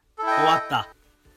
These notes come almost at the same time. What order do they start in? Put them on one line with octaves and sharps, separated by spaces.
A4 E4 G5 D#5